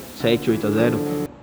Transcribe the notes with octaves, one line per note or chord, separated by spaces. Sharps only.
D3
E3
D3
F3
F#3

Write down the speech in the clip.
7, 8 a 0.